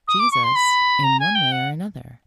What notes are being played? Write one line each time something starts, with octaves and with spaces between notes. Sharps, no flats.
D#6
D6
C#6
C6
B5
A#5
G#5
G5
F#5